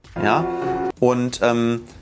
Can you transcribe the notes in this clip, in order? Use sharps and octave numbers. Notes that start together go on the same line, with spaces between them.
F2 F4
F#4
C#3 F#3 F#4